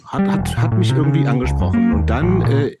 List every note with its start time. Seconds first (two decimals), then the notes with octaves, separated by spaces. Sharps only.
0.19 G3
0.39 E1
0.57 A#2
0.72 A2
0.89 C3
1.04 C#3
1.44 C#2
1.60 F#2
1.73 A#3
1.93 D#2
2.22 A1
2.46 A#2